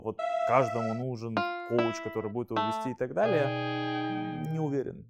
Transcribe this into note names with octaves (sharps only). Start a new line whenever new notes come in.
E5 F5
F4
E4
A3
B2 D#4 G#4 D5 G5